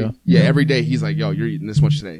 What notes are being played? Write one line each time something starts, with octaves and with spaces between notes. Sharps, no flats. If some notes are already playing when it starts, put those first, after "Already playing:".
F3
D#3
D3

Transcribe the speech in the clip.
Yeah, Yeah. every day he's like, "Yo, you're eating this much today.